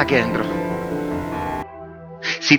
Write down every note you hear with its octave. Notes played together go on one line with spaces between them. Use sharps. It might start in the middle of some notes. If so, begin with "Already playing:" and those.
Already playing: F1
F3
C5
D3
F3 B4
D3
D3
F1
D#2